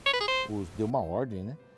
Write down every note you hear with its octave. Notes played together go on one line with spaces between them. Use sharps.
C#5
B4
G#4
C5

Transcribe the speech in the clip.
os, deu uma ordem, né?